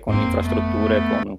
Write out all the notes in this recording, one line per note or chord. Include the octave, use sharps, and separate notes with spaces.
G#2 A#3 C4
F2
A3 B3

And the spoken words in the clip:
con le infrastrutture con,